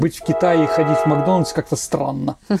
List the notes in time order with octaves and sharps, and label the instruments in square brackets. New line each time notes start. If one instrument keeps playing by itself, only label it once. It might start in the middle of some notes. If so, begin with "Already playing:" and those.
[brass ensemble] E4 F#4 G#4 A#4 E5